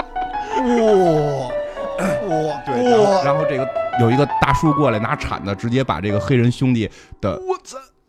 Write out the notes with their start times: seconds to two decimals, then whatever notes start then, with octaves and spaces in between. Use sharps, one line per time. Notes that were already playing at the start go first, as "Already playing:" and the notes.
0.16 F#5
0.33 G#5
0.51 A5
0.69 G#5
0.87 F#5
1.00 F#5
1.06 E5
1.23 E5
1.50 D5
1.77 C#5
2.04 D5
2.31 F#5
2.50 G#5
2.67 G#5
2.86 F#5
2.99 E5
3.12 C#5
3.25 C#5
3.40 D5
3.58 E5
3.75 E5
3.93 F#5
4.11 G#5
4.30 A5
4.47 B5
4.65 C#6
4.84 E5
6.10 D5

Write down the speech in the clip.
哇哇对，然后然后这个有一个大叔过来拿铲子，直接把这个黑人兄弟的，我操！